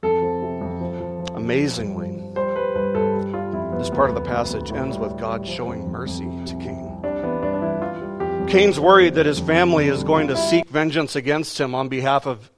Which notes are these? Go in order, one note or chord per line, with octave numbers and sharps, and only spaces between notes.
F2 A4
F3
C3
F2
F3
F3
F3
F3
F3
G2
F3
F3
G3 C5
G3 B4
G2 B4
G2 A4
G3
G3 F4
F2 E4
F2 B3
D2 B3
D2
D2
D2
A2
G3
G3
G3
F3
F2
F2
F2
C3
C2
C3
C2
G3 D4
E3 B3
G2 D4
D4
E3 E4
E3 F4
G3
F2 G4
F2
F3
F3
E2
D3
F2
F2
D3
G3
B2 F4
G3 E4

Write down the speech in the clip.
Amazingly, this part of the passage ends with God showing mercy to Cain. Cain's worried that his family is going to seek vengeance against him on behalf of,